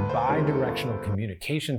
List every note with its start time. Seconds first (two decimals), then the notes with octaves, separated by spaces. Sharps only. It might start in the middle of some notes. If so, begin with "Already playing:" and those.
Already playing: D2 B4
0.09 C5
0.29 C3 D#3 G#3 C#4 A#4
0.47 A4
0.66 G1 A4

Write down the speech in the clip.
bidirectional communication